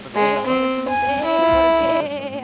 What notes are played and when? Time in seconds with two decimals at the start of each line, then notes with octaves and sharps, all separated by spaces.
0.15 G#3
0.46 C4
0.89 G#5
1.24 E4